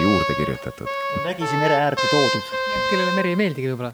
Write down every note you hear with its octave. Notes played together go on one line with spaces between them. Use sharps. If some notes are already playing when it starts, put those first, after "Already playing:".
Already playing: C#5
C#5
A4
C5
C5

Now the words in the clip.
juurde kirjutatud. see on vägisi mere äärde toodud. jah, kellele meri ei meeldigi võib-olla.